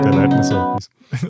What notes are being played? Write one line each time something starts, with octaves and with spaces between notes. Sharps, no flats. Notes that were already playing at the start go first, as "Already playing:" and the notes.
Already playing: C#3 A3 B3 D#4
F#3
D#4
B3